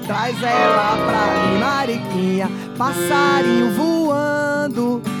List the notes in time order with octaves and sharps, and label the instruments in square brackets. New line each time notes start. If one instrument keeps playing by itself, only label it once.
[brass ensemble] D4 D#4 A4 C5 C#5 D#5
C2 F#2 E3 G#3 C#5 D#5
[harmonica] F3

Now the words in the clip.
Traz ela pra mim, Mariquinha. Passarinho voando,